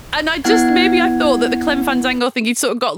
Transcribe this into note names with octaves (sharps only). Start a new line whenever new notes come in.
B3 E4 F#5 G#6